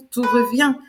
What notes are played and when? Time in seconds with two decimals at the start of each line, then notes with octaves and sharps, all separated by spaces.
0.23 B4